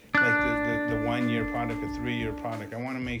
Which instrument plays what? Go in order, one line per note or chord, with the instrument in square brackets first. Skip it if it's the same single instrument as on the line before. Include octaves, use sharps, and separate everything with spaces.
[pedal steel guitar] D4 F#6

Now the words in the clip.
like the, the, the one year product, a three year product, I want to make